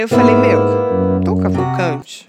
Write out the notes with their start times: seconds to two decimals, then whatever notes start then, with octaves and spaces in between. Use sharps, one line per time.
0.11 G#2 A#3 B3 E4
0.92 F#2
1.54 C3 F#4